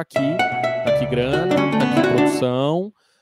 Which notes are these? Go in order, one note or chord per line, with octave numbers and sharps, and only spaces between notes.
B2 E5
F#5
B2
E5
C#2 D5
C#2
F#4
D4
D3 C#4
A3
B3
D3
E4
F#4
D4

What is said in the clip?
aqui. Tá aqui grana, tá aqui produção,